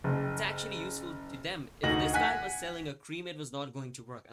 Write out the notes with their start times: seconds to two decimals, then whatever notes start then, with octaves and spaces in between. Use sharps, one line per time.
0.04 F#1
1.83 D2 D#4 F#4 A#6 F#7
2.14 F#5 G#5 F#6 B6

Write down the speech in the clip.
It's actually useful to them. If this guy was selling a cream it was not going to work.